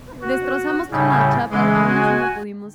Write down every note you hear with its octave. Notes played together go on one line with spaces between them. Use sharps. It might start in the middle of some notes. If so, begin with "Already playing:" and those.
F#4
A2 C#3 G3
C#3 E3 G#3
F#4 G#5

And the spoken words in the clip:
Destrozamos toda una chapa, aún así no pudimos